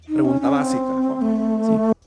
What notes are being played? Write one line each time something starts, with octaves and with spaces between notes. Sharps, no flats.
D#4
C#4
C#4
C4
A3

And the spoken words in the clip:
Pregunta básica, Juan. Sí.